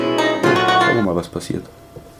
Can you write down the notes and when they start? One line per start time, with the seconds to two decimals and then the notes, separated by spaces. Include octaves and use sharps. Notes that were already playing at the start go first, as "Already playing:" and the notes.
Already playing: B2 G#3 C#4 E4
0.18 D#4
0.43 A#2 F#3 A3 C#4 F4
0.56 F#4
0.68 F#4
0.81 F4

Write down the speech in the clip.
Jo, schauen wir mal, was passiert.